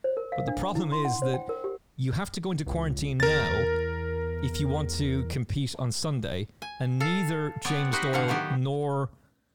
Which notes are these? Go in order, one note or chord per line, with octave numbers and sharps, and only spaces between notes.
C5
A#4
F5
D4
E4
C6
F#5
C5
G5
A#4
G4
C#2
E2 A#4 A6
G#5
A4 F5
B3 C4 C#5 D5 F#5
D#4 F#4 G4 B4 C5
A2 D3 F5 F#5
D#3 F#3 B3 G4